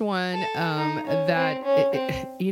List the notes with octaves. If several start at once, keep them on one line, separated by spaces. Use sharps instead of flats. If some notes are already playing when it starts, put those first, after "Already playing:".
A4
D#4
C#4
C4
C#4
C4